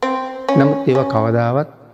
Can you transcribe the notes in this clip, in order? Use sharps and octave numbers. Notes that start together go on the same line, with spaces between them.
C4
C#4
C#4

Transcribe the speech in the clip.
නමුත් ඒව කවදාවත්